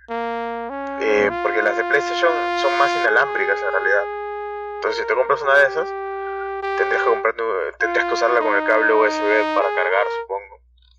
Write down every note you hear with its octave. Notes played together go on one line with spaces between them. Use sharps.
A#3
C#4
F4
G#4
A#4
G4
G4
F4
D#4
G#4
A#4